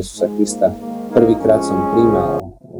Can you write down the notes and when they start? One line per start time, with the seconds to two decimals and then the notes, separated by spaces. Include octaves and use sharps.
0.15 G#2 F3 G#3
0.46 A#3
0.77 G#2 D#3 A#3
1.09 A#3 D#4
1.40 F2 F3 G#3 C#4
2.02 C#2 C#3 F3